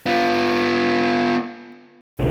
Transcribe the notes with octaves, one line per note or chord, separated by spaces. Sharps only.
B3 F4